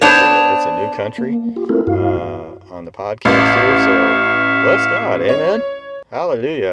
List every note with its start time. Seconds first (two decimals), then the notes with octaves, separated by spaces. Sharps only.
0.01 B3 D4 C5 C#5
1.18 A#3
1.56 F4 G4
1.69 A3 C4 E4 F4 A4 A#4
1.87 G2 E4 F#4 F5
3.25 A1 E5 F5 C#6
5.29 C#5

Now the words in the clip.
That's a that's a new country uh, on the podcast here. So bless God. Amen. Hallelujah.